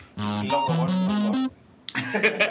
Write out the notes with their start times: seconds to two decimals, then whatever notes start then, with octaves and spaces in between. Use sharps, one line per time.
0.18 G#2
0.50 A#5
0.68 E3
0.88 F#3
1.09 G#3
1.33 C4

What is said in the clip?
E logo a voz que não gosta.